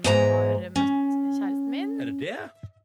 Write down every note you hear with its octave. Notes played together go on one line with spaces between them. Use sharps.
E2 G#2 G#3 A5 A#5
C#4